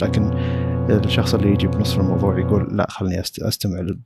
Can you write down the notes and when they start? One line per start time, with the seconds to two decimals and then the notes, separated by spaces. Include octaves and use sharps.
0.04 F2 B2 C#4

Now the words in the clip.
لكن الشخص اللي يجي بنصف الموضوع يقول لا خلني أستمع